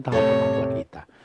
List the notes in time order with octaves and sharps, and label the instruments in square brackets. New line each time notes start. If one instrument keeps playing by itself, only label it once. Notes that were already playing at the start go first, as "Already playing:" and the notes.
[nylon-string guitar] A2 C3 A4 [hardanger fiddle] C#5